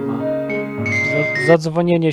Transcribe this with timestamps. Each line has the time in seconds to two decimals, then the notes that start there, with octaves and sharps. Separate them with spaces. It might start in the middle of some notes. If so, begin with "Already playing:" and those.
Already playing: C#3 A#3
0.20 D#4
0.49 G#3 C#7
0.78 A#2
0.86 C#7
0.92 C7
1.06 D#4
1.35 F#3 A#6